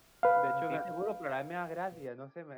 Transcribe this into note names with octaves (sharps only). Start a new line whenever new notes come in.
B4 F5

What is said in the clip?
de hecho, o sea, seguro, pero a la vez me da gracia, no sé, me